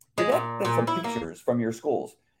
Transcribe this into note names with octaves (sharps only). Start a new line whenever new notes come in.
G#3
A#2
A#2
E4
A#3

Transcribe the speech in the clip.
your dad has some pictures from your schools.